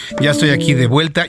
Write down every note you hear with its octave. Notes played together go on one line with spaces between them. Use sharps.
A3 D5
D4
E3 B4
C#3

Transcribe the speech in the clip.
Ya estoy aquí de vuelta.